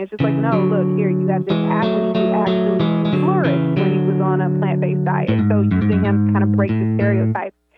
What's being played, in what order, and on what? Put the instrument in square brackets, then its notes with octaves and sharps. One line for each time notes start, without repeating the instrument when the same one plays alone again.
[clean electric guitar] C#3 E3
D3 F#3
E3 G#3
F#3 A3
F#3 A3
F#3 A3
E3 G#3
G#3
D3 F#3
C#3 E3
D3 F#3
A2
G#2
F#2
G#2
F#2
G#2
A2
A2